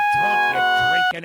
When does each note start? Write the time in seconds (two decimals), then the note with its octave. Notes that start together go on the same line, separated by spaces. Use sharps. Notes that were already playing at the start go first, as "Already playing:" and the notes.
Already playing: G#5
0.15 G#3 B3 F#4
0.54 F#5